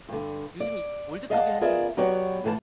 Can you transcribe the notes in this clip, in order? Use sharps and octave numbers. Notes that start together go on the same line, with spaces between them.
G2 D3
D5
G#4 D5 D#5 F5 F#5 A5
B3 F4 G#4 A#4 D5 E5
F#3 B3 F#4 G4 C#5 D5
D#2 A2 E3 A4 A5